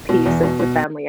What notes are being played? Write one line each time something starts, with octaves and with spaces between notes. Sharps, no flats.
B2
E2
B2
B2